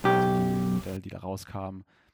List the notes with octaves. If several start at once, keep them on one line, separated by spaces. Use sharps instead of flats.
B1 G4